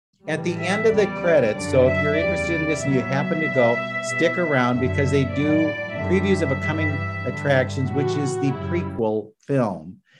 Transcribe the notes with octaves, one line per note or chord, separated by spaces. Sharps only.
A2 E3 G3
E5
E2 C#3 G3 D5
F#2 D3 F#3 D5
E5
E2 C#3 G3 D5
B2 F#3 E5
B2 G3
B2 G3
F#2 D3 F#3 E5
A2 F#3 D5
F#2 D3 G3 E5
G2 E3 G3
G2 D3 G3
A2 E3 G3 F#4
F#2 C#3 G3 E4